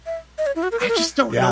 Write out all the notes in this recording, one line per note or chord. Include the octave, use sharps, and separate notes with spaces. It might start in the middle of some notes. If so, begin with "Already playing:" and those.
E5
D#5
C#5
E4
F#4
A#4
B4
A#4
E4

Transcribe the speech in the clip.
I just don't Yeah.